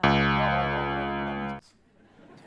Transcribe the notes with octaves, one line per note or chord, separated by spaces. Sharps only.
C#2